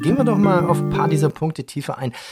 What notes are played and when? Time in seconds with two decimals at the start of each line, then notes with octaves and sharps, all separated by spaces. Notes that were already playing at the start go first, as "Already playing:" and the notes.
Already playing: D4
0.09 F3
0.18 D#3 G3
0.43 D#3 F4
0.59 D#3
0.68 D3 G3
0.95 G4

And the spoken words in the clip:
Gehen wir doch mal auf ein paar dieser Punkte tiefer ein.